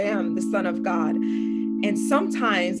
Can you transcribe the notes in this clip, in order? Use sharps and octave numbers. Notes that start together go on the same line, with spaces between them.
A3 C#4 E4
A3 C#4 E4
A3 C#4 E4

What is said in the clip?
am the son of God and sometimes